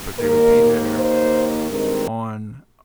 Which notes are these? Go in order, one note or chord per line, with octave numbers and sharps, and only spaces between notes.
D#2 D#3 A#3 A#4
C5
G2 D#3 G#3 C4 A#4